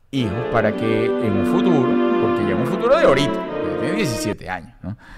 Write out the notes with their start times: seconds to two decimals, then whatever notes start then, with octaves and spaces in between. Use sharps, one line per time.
0.17 F3 A3 D4 G#4
0.72 G3 B3 D4 G4
1.28 D3 F#3 B3 F4
1.84 G3 B3 D4
2.40 E3 A3 C4
2.95 F#3 A3 C4 E4
3.51 D3 F3 A#3 D#4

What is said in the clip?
hijos para que en un futuro, porque ya en un futuro de ahorita, porque tiene 17 años, ¿no?